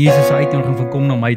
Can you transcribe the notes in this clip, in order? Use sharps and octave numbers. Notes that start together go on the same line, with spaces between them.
B3 C#4 F4 C#5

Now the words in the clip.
Jesus se uitnodiging van kom na my